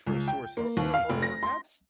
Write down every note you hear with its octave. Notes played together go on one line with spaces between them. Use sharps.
C#2
G5
A#3
D#2
F5
F1
A#6
C6